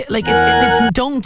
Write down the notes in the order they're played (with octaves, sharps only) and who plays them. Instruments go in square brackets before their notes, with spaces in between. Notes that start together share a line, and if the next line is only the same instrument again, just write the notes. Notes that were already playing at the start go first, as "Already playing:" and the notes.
[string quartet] E2 A#4 F#5 G#5 F#6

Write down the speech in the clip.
like it's it's don't